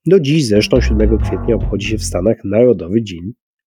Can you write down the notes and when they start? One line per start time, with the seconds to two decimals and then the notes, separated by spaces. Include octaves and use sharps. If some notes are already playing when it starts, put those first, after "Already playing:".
0.55 G3
0.76 B1
1.00 A#1
1.20 F#1
1.60 A#2
1.85 F1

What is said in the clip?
Do dziś zresztą 7 kwietnia obchodzi się w Stanach Narodowy Dzień